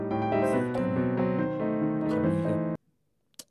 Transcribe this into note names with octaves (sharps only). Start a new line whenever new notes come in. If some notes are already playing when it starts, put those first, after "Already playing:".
Already playing: A2 G3 D#4
A2 G5
G5
G3 D#4 E5
C5
B2 B4
F#3 C4
B2
F#3 C4
D#3 C5
A3 D#4
D#3
A3 D#4
B4
E3 C5
A3 D#4 C5